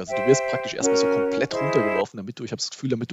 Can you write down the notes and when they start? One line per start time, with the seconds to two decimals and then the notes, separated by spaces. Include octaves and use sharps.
0.08 G4 C5 E5 G5
0.79 C#4 F#4 A#4
1.50 E4 G#4 C5 D#5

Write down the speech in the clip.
Also du wirst praktisch erstmal so komplett runtergeworfen, damit du, ich habe das Gefühl, damit